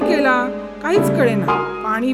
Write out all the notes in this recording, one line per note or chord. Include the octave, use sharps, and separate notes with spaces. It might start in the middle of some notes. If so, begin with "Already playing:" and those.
A3 C4 D4 G4 G#4
C#3 G3 A3 D4 E4
F#4 A#4 G#5 C6 D#6 F6